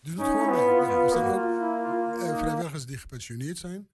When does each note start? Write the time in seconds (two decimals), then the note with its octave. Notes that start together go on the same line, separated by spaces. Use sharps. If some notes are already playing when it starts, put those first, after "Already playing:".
0.18 C#4 D#4
0.34 D#4
0.41 E4
0.49 B3
0.65 F4
0.81 B3
0.89 F4
1.12 A#3 F#4
1.36 F4
1.60 E4
1.82 F4
2.06 F4
2.29 D#4